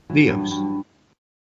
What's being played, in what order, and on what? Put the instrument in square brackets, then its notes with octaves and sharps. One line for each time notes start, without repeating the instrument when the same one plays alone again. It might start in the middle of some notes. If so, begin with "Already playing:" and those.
[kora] E3 [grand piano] F#3
[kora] G2
G2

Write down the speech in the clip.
dievs.